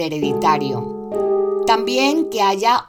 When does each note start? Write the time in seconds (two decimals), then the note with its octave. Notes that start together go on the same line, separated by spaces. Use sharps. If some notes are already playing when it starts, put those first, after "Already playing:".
0.22 G#3 F#4 G#4 A4
1.12 G4 G#4 D#5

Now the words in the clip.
hereditario. También que haya